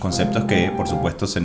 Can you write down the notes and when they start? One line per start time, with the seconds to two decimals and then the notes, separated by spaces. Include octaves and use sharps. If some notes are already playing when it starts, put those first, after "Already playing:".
0.09 C3 F3 G#3 F5
0.48 A#2 G3 G5
0.62 G#5
0.75 G5
0.88 C3 G3 F5